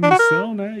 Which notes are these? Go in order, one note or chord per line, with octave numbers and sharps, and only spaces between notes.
D4
F#4
A#4